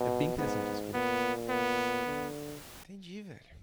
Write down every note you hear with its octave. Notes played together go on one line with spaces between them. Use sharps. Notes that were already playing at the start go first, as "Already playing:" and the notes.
Already playing: B2
G#2 B3
A#2 B3
B3
D3